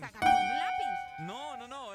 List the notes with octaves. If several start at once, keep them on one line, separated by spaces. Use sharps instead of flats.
F#5 G5